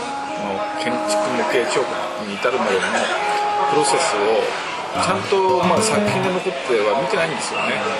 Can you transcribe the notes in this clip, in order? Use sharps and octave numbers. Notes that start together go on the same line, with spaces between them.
C#4
D#4
G#4
D#4
G#3
F3
C#5
G#4
F#2
G#2
B4
C5
F#3
A3
G#3
C3
C#4